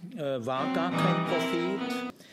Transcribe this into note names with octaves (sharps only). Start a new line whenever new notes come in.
F#3 C4
E3 G3 D#4
C4 E4 A#4
B3